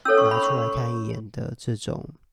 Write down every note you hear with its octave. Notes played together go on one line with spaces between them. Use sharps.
C#4 A4 C#5 E6
C#6
B5
C#6